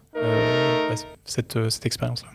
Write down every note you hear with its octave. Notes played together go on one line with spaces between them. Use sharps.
A3 D#4 A#4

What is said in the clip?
euh, bah, cette, euh, cette expérience-là.